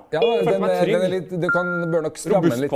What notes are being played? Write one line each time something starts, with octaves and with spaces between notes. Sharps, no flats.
A#4
F6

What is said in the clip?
Ja, da, den, den, er litt, du kan, bør nok stramme den litt inn.